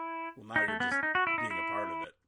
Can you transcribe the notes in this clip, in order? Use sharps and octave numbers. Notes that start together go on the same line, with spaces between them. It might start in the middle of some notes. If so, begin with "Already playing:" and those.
Already playing: E4
D#4
A3
B3
C#4
D#4
F#4
E4
D#4
E4